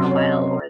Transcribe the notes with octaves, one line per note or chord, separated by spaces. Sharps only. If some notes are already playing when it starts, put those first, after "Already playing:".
Already playing: C3 F#3 C#4 C6
C#5
D#5